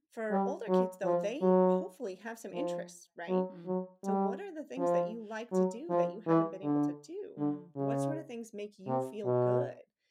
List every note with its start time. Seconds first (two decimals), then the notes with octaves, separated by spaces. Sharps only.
0.31 G3
0.68 F#3
1.04 F3
1.41 F#3
2.53 F3
3.28 F#3
3.66 F#3
4.04 G3
4.78 F3
5.52 F#3
5.90 F3
6.27 E3
6.63 D3
7.38 D3
7.76 C#3
8.87 C3
9.25 B2